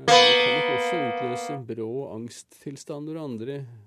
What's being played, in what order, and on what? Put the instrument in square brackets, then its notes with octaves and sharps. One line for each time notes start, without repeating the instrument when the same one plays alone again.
[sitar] A#3 B3